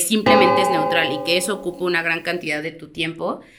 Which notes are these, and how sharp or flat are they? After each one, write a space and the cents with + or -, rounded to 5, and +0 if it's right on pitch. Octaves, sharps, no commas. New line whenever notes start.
C#4 +0 G4 +45 C5 -40